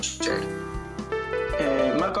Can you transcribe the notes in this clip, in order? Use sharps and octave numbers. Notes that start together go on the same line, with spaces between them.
E4
G2 E3 G4
A4
B4
D5
E5
D5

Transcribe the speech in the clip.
chévere. Eh, Marco